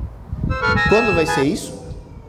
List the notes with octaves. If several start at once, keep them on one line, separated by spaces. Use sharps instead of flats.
C5 E6
A4 B4 C#6 F6
G#5 E6 A#6
E7
G#4 B4 G#5 A5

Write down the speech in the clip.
Quando vai ser isso?